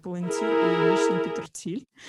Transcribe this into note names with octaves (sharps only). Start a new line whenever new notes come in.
E4 G#4 A#4